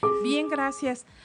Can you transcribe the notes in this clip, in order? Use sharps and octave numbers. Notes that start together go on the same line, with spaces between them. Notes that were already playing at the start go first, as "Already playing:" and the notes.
G#4 D6